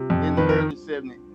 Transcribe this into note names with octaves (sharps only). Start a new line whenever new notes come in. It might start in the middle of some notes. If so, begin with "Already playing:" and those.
Already playing: C3
F2
D#3 B4
A#4